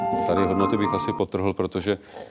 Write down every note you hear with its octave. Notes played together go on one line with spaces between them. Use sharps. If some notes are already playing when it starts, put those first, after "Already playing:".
Already playing: G3 F5 G5 A5
A#3 F5 A5
C6 D#6
D3 C6 D#6
A#5 D6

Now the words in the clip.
tady hodnoty bych asi potrhl, protože